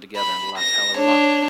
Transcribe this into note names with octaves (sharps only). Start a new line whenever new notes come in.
B5
A#6
D4 C#5